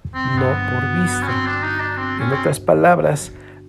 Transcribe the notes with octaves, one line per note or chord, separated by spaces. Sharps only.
C4
B3
C#4
C4
D4
D#4
D4
C4
C#4
C4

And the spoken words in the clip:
no por vista. En otras palabras,